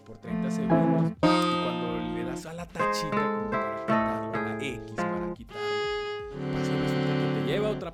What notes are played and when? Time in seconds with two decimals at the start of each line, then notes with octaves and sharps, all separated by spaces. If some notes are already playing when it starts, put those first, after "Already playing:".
0.24 F3 A3
0.70 E3 C4 E4 G#5
1.23 F3 D#4
2.79 G#3 D#4 G#4 C5
3.12 G#3 A4
3.52 E4 G4 C5
3.88 A2 A3 A4 D#5
4.34 A2 G#4 G5
4.98 F3 G#3
5.54 G#4
6.35 D3 F#3 C4